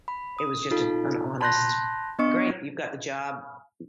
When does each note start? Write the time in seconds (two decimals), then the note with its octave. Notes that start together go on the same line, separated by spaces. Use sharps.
0.08 B5
0.39 D#6
0.71 D#4 F4 A4
1.41 A5 B5 C6 F#6 G6 A#6
2.19 B3 D4 D#5 C#6 C#7